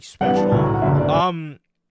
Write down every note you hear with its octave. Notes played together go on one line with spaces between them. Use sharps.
G2 E3 B3 D4 F#5
A5
B1 A2 F#3
F#5
F#1 F#2 D3 E5
D5